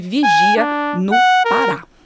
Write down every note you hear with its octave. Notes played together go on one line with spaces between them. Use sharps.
G#5
D4
F#5
A#4